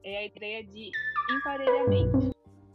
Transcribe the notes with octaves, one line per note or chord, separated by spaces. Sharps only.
A6
D6
G#6
B4
G2
B1
C4